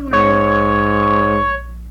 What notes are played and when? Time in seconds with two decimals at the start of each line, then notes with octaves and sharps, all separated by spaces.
0.13 G#2 C#5